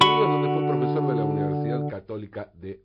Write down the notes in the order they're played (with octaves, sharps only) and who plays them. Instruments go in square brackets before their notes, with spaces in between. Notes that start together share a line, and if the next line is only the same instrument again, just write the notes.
[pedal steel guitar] D3 F#4 B5 C#6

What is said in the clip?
Unidos donde fue profesor de la Universidad Católica de